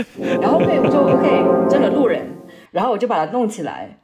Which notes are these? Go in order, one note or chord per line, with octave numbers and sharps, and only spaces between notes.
F#2 A2 C3 F3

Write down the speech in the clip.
然后被我就 OK，真的路人，然后我就把它弄起来。